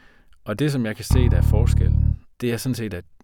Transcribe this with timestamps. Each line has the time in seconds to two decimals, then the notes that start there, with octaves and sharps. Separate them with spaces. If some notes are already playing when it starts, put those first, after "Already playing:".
1.11 D1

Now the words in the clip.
Og det, som jeg kan se, der er forskellen, det er sådan set, at